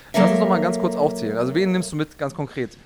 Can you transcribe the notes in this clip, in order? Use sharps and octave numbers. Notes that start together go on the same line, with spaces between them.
F#3 A#3 A4 A#4 E5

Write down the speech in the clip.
Lass uns noch mal ganz kurz aufzählen. Also wen nimmst du mit, ganz konkret?